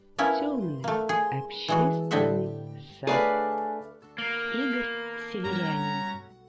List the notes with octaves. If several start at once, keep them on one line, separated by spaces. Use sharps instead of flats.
A#3 B3 C#4 E4 E5 A5
A3 A#3
G#4
E3 G#3 F#4
A2 D3 C4 D#5 E5 F#5
A3 D4 G#4 B4 C#5 D5 F5
A#3
G2 C#4 F#5 A#5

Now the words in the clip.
темным общественный сад. Игорь Северянин